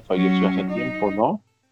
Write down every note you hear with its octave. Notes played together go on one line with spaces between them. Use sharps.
F#3 C#4
D#4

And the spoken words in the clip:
falleció hace tiempo, ¿no?